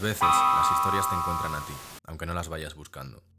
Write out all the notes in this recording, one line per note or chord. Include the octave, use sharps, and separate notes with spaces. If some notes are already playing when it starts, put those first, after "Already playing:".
G5 B5 C#6 D#6 E6